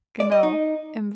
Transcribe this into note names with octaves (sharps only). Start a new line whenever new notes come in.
D5
D#5
D#4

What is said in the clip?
genau. Im